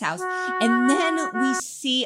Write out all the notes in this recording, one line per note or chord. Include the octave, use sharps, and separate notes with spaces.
F#4
F#4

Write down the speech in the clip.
house. And then we see